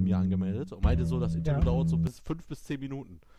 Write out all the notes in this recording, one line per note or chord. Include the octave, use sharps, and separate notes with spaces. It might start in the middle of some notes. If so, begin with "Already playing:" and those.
Already playing: F#2
E2
E2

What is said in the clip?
mir angemeldet und meinte so, das Interview ja. dauert so bis fünf bis zehn Minuten.